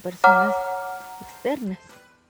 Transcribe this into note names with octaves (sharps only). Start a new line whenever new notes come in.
C#5 F#5 A#5 D6 F6